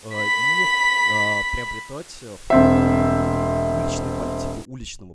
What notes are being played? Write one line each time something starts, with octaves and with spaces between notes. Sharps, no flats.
B5 B6
E1 C4 E5